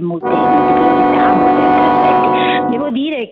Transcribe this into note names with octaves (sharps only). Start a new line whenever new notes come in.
G#1 D2 G2 B3 F#4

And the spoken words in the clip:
molte, molte priorità, molti altri aspetti. Devo dire